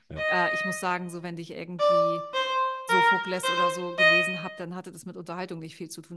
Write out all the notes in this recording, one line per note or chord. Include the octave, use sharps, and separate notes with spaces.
D#5
D5
C5
A#4
C5
D#5